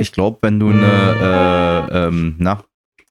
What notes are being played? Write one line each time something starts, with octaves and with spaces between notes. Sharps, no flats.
A2 A#4 D5
C4 F#4 C#5 G#5